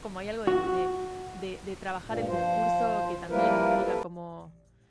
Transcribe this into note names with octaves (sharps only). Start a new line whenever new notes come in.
F#4
G2 A#2
F3 C5
F3 G3 A#3 E4 A#4 B4
A4 B4